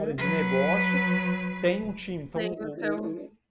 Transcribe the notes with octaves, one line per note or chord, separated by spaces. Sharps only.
F#3 B4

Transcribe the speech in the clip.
área de negócio tem um time. Então, tem o, seu